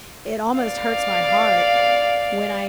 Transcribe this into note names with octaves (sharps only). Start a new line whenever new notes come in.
D5 F5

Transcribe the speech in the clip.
it almost hurts my heart when I